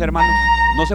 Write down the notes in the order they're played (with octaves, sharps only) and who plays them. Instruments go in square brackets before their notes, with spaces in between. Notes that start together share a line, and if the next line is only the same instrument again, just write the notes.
[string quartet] A#5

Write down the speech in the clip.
hermanos, no se